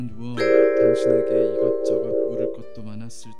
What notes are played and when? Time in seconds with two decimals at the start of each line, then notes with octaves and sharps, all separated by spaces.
0.37 E4 G4 G#4 A#4 C5 D5